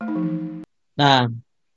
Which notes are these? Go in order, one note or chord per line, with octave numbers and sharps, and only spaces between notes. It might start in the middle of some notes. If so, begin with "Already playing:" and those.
A3
D#4
F3
E3